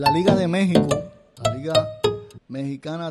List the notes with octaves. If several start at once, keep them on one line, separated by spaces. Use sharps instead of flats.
A5
D#2
D2
D5
E5
D#5
G#4